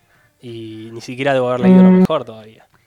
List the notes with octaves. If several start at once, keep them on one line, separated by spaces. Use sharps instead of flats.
F#3